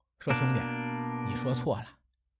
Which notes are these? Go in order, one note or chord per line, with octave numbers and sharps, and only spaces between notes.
B2 A#3 D4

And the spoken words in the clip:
说：“兄弟，你说错了。